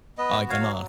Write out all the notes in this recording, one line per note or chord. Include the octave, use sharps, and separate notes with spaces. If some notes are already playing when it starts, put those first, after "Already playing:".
B3 B4 D#5
F#4
C#5 F5
F#3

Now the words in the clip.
aikanaan.